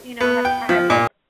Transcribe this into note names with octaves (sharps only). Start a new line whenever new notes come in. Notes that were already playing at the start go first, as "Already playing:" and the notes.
B3
G5
F3
A#2